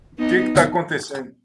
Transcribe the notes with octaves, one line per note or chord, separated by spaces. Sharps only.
B3 D#4